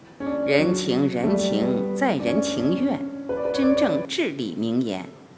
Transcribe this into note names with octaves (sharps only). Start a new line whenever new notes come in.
C#4
D4
F#3
A3
G3
B3
D4
C#4
D4
C#4
B4
D5
B4
C#5
D5
C#5
D5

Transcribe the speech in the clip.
：“人情人情在人情愿，真正至理名言。”